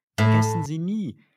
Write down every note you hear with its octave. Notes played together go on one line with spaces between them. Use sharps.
A2